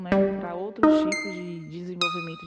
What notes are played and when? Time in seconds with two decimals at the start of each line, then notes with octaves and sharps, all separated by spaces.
0.12 G3
0.83 D#4
1.12 C7
2.01 D#6